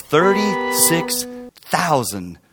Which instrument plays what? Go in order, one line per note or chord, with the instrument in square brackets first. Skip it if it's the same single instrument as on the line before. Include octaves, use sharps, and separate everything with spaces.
[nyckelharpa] B3 [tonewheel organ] G4 A#4 [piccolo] B5